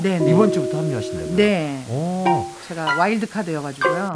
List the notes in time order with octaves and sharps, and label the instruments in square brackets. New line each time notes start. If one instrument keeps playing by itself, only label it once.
[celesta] E4 F#4 D#5
[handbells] F4 G5 A#5
B5 F6 B6
F#4 C5 C6 D6 G6